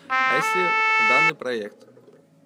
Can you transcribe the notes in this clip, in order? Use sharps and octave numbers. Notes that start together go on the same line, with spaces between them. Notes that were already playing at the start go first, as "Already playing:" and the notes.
C4
A4